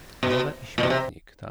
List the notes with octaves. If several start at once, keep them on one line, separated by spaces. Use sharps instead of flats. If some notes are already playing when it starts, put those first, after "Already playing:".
B2
A#2
B2
C3